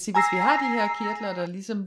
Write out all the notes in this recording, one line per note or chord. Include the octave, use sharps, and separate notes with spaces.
G#5 A#5 E6 A#6 C7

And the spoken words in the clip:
sige, hvis vi har de her kirtler, der ligesom